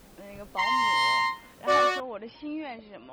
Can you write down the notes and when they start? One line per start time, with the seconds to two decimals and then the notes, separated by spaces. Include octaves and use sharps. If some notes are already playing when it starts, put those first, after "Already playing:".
0.59 A#5 C6
1.68 F#4 D5